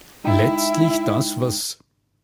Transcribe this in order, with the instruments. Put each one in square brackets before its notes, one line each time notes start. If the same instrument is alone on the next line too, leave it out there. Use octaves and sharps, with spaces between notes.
[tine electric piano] G#3 D#4 G5 [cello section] E4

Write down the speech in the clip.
letztlich das, was